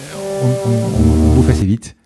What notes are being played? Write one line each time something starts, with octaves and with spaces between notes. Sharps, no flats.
G3
D#2